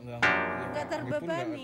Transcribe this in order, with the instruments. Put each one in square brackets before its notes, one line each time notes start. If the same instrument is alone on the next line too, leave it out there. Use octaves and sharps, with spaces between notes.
[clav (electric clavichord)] F#2 F3 A#3 D4 F#4 G4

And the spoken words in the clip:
nggak ya, nggak terbebani.